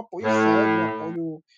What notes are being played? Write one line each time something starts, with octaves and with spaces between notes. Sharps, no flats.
A2